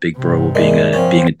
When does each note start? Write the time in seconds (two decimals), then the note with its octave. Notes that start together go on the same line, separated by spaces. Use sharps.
0.17 G2 C3
0.55 G#3 A#4 D5 E5
0.93 F3 C4 C#4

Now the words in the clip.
big bro or being a being a